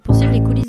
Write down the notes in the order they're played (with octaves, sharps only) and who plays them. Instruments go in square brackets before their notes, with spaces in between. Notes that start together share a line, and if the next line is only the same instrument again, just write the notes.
[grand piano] A1